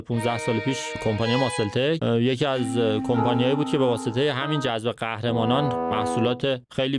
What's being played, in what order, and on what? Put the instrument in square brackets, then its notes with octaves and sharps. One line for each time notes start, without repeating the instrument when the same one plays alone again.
[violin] D#4 A#4
B4 G#5
[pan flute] C4
[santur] G#3 A4 A#4
D#4
[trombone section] E2 B3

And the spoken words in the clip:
15 سال پیش کمپانی ماسلتک یکی از کمپانیایی بود که به واسطه همین جذب قهرمانان محصولات خیلی